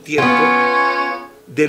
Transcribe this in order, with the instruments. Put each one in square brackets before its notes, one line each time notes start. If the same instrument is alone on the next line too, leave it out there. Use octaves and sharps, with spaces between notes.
[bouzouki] B3 F4 [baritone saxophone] C#4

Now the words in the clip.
tiempo de